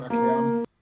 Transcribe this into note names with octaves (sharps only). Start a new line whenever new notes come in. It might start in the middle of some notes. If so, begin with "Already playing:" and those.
A#3